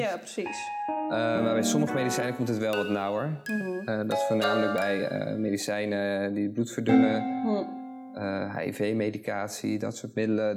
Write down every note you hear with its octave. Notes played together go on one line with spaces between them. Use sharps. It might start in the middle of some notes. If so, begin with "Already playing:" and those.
G#5 A#5
D#4
G3 A#3
B3 F#4 A4
G#4 F#6 E7
G#6 D#7
C#5 E5 G#5
G#4 D5 F5 D6 F6 G6
G#6 D7
C4 F5 F#5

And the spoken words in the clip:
Ja, precies. Uh, maar bij sommige medicijnen komt het wel wat nauwer. Mhm. Uh, dat is voornamelijk bij uh, medicijnen die het bloed verdunnen, mhm. HIV-medicatie, dat soort middelen.